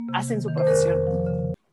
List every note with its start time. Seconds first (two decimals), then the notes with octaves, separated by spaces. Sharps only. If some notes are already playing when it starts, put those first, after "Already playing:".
Already playing: A#3
0.09 C3
0.28 D#3
0.48 D#3
0.58 C5
0.67 F2 A#4
0.88 F2
1.07 F3
1.26 C#3